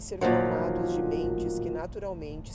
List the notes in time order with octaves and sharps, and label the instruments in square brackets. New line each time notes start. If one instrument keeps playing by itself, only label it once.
[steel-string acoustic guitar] A#2 D#3 F3 F#3